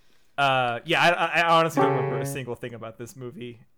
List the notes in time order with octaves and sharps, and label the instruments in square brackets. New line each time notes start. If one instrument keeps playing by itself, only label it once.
[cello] C#3 [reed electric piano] C#4 G4 A4